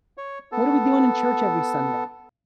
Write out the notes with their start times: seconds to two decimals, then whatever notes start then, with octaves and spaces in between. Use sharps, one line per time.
0.18 C#5
0.52 B3 A4